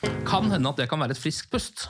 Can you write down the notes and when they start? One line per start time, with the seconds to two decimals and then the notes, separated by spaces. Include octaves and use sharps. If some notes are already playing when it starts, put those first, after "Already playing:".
0.03 D2 G#2 B2 G#3